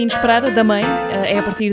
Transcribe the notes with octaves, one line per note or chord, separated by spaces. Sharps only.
A#3 B4 C#5 D#5
F4
F3 A#3 C4 A4 B4
D#4 F#4 A4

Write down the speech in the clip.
inesperada da mãe. Uh, é a partir